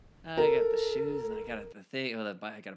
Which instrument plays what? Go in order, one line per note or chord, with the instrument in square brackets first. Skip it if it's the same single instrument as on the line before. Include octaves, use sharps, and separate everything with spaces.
[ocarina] A4 [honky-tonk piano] A#4